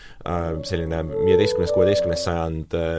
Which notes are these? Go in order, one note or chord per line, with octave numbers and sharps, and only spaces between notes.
F2 D3 F3 D5
C#5
F#2 C#3 F3
A4
F2 D3 F3 B4
D5
F2 F3 C#5